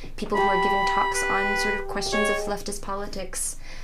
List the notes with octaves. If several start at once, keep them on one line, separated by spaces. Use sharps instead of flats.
G4 A5 B5
B4
G#3 C#5